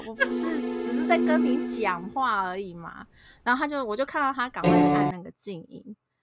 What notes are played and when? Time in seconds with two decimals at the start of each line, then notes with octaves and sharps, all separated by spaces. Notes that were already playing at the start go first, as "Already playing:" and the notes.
0.14 B3 F4 G#4 A4
4.64 D3 F3 F#3 F4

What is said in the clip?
我不是只是在跟你讲话而已嘛。”然后他就我就看到他赶快按那个静音。